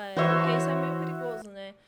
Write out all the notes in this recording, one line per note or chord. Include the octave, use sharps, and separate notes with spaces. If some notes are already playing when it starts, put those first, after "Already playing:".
E3 F#4 C5 C#5 E5